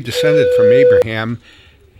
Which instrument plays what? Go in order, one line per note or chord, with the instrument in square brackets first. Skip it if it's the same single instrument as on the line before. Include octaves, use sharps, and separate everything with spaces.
[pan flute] B4